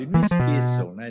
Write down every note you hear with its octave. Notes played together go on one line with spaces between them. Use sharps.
E3
G#3
F3
B2